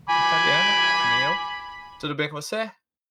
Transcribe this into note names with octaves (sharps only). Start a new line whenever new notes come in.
G#5 B5 D6